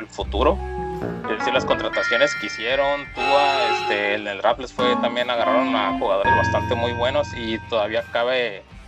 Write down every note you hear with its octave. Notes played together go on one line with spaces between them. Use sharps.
C2
F#4
G#5
E3
A#1
B3
C#4
G1
E4
F6 A6 A#6 C7 D7
F#4 G#4 G5 E6 F6
A3 B3 C#4 A5
C4 F4
F2 A2 A#5 G6 G#6 D#7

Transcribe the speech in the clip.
el futuro. Es decir, las contrataciones que hicieron, Tua, este, en el draft les fue también agarraron a jugadores bastante muy buenos y todavía cabe,